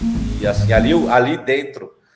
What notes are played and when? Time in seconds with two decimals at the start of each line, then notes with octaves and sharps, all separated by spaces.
0.01 A#3
0.15 G#1 E2
0.43 E1
0.55 G#2 G3
0.76 F#3 A#3